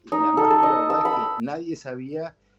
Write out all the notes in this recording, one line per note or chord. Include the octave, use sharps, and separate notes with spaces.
D#4
A4
A4
D#5
E6
B5